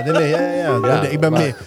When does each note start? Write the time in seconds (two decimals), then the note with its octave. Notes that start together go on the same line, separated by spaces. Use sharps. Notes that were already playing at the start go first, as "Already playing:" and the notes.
Already playing: F5
0.09 B4
0.23 D#4
0.39 D4
0.54 D4
0.68 G4
0.84 B4 G5